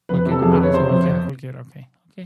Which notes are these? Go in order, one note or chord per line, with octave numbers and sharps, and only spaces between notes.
F2 B4
C3
A4
F2 G#4
B4
C3
C#5
C3 C5
F2